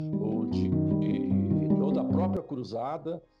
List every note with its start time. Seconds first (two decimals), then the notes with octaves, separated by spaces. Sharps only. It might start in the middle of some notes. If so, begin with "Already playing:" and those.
Already playing: D#3
0.13 G3
0.31 B3
0.51 F#2
0.72 D#3
0.91 G3
1.11 C4
1.31 G2
1.51 D#3
1.70 G3
1.91 C4
2.10 G2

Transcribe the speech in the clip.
ou, de, ou da própria cruzada